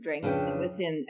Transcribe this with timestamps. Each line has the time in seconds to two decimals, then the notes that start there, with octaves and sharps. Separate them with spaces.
0.23 F2 C#3 D4 B4 G5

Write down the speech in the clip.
drink. And within